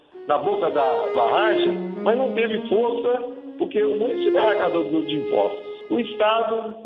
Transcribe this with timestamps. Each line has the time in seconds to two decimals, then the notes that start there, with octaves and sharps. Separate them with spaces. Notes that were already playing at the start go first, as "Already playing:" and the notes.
0.14 F#4
0.44 G#4
0.74 A#4
1.05 G#4
1.36 F4
1.66 F#3
1.96 G#3
2.26 G#3
2.57 A#3
2.87 C#4
3.79 C#4
4.09 F4
4.40 G#4
5.00 G#4
5.61 G#4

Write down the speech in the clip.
na boca da barragem, mas não teve força porque o município é arrecadador de impostos. O Estado,